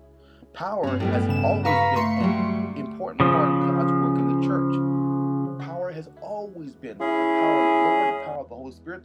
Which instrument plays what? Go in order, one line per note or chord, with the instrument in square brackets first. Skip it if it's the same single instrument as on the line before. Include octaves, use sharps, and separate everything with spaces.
[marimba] G2 [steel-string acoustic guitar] C4 C#4
[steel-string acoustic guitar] A2 G3 B3
[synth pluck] C#3 E7
[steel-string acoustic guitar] B4 [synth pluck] F5 C#6 B6 [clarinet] A#5
[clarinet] A3 [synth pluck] C6 C#6 C#7
[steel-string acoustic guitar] F#3 G3
[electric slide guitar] C#3 F3
[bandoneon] C#4 G#4 [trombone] E4